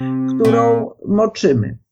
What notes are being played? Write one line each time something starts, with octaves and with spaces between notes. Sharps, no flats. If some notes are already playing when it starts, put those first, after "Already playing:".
Already playing: C3
A#2